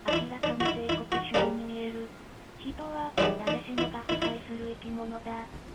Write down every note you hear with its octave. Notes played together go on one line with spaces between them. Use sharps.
D4
E4
D4
F#4
E4
E4
F#4
C#3 G3 A#3 D4
F#2 C#3 G3 B3 D4 E4
D4
E4
E4
E4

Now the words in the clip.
明らかに帝国主義に見える。人は誰しもが腐敗する生き物だ。